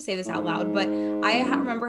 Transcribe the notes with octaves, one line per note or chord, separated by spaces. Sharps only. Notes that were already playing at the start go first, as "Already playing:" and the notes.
A2
G#2
E2
F#2